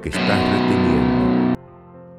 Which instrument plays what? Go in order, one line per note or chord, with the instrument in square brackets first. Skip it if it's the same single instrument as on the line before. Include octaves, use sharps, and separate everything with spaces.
[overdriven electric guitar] F#2 B2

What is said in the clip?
que estás reteniendo,